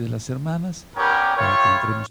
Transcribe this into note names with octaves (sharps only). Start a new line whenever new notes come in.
G3 B3 C#4 G4 A#4 G5
E4 F4 G4 C#5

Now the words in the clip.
de las hermanas para que entremos